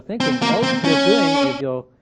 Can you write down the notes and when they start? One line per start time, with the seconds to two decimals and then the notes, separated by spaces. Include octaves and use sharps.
0.20 C4
0.42 A#3
0.63 C4
0.84 C#4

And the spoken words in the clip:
thinking. All you're doing is you're